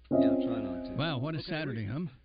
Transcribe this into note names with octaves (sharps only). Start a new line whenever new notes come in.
C4 C#4 F4 D#5 E5